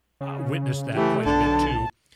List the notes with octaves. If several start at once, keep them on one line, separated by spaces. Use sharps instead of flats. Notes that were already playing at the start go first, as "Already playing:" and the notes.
C#3
E3 A3 G4
B1 D3 A5